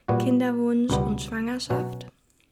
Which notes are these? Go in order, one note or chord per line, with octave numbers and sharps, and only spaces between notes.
A#2 G3 B3 F#4
C#2 B2 G3 B3
B2 F#3 C#4 F#4